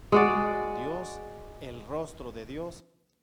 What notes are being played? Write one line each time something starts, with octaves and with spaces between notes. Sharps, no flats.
G#3 F#4 D5